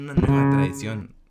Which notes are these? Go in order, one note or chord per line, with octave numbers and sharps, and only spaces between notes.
F3
G2
C#3